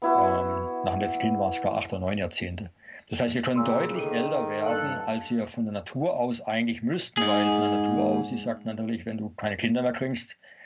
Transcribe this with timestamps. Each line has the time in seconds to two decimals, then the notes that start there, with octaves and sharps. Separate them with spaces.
0.02 B3 E4 F#4
3.56 A#2 C#3 C6 E6
3.95 D#3 A4 D#7
4.65 G2 A4 F5 A5 F#6
7.17 G#2 G#4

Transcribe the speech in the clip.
Ähm, nach dem letzten Kind waren es sogar acht oder neun Jahrzehnte. Das heißt, wir können deutlich älter werden, als wir von der Natur aus eigentlich müssten, weil von der Natur aus, ich sagt natürlich, wenn du keine Kinder mehr kriegst,